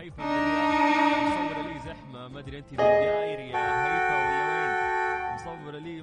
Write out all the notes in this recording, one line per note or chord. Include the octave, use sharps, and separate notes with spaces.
D4 D#4
G#4 D#5
F#4 A4 G5